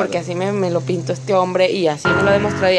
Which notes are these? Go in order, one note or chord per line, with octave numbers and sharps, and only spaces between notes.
C3
F#2 A2 C#3 E4 F6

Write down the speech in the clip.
porque así me, me lo pinto este hombre y así me lo ha demostrado y